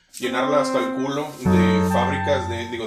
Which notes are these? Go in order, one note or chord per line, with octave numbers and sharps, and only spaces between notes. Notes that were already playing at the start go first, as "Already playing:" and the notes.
C4
F#2 F#3 D#4 A4 C#5
G5 A5